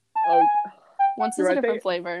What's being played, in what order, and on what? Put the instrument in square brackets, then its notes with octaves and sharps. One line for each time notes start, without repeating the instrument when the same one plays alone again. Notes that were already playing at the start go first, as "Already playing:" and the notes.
[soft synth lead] A5
G#5
G5
G#5
G5
F#5